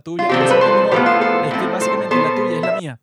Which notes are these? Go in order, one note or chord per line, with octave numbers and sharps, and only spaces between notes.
F4
C3 F3 C4 G4
A4
B4
A4 C5
A2 F3 B3 G4 B4
F4 A4
A4 C5
A2 F3 C4
A4 C5
B2 B3 A4 C5
E5